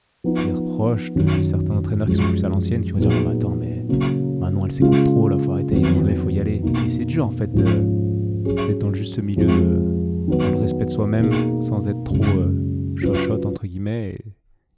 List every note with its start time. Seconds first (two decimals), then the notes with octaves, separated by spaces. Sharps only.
0.24 F3 B3 D#4
1.16 F#2 D#3 F#3
2.07 F#2 F3 G#3
2.98 A#2 F#3 B3 D#4 G#4
3.89 C#3 F#3 A#3
4.80 C#3 G#3 C#4 F4
5.71 F2 D#3 F#3 B3
6.63 B2 A#3 D#4
7.53 G#2 F3 G#3 C#4 F4
8.45 F#3 C#4 G#4
9.36 F2 F3 G#3
10.28 D#3 F#3 B3
11.19 B2 A#3 D#4 G#4
12.10 F#2 C#3 G#3
13.01 F#3 C#4 F4 B4